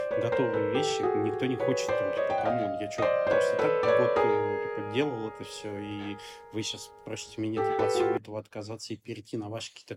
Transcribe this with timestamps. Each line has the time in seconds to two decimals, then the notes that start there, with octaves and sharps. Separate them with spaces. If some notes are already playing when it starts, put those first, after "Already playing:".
Already playing: C5 D5
0.11 B4 C#5
0.32 A#4 C5
0.53 A4 B4
0.75 G4 A4
1.03 F#4 G#4
1.60 B4 C#5
1.88 C5 D5
2.17 C#5 D#5
2.30 G5
2.38 F#5
2.45 D#5 F5
2.98 D#5
3.02 C5 D5
3.27 C5
3.31 B4 C#5
3.59 A4 B4
3.83 D5
3.87 B4 C#5
4.16 G#4 A#4
7.57 G4 A4
7.79 A4 B4
7.95 F#4
8.00 F4 G4